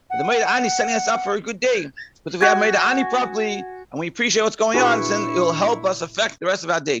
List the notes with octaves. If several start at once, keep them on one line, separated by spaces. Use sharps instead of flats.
F#5
F#4 G#5
A#2 D4 E4 F#4 G#4 B4 C#6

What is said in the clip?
The Maida'ani is setting us up for a good day. But if we have Maida'ani properly, and we appreciate what's going on, then it will help us affect the rest of our day.